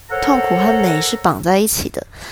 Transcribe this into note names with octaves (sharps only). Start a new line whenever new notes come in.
A4 A#4 C5 C#5 F#5 A#5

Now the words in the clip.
痛苦和美是绑在一起的，